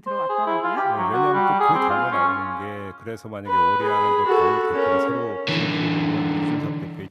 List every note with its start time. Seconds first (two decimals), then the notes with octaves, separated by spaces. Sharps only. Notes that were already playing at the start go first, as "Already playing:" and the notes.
0.06 C5
0.29 G#4
0.46 E4
0.63 F4
0.77 G4
0.98 F#3
1.13 F#4
1.34 G3
1.60 G#4
1.75 C4
1.90 F4
2.12 C#4
3.48 B4
3.83 G#4 B5
4.26 F#4 A4
4.73 C#4 A#4
5.48 D3 E3